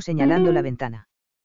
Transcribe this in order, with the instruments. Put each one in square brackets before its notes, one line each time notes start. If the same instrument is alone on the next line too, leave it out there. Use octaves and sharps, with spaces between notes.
[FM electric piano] C#4
E4
F#4
F4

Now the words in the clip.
señalando la ventana.